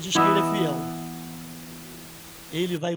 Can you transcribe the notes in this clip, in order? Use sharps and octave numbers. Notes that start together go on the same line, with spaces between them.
E3 B3 D#5 E5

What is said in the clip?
diz que Ele é fiel. Ele vai